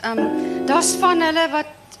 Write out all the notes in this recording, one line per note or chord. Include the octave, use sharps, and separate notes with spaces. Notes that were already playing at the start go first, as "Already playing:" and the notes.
F2 D#4 F#4 D5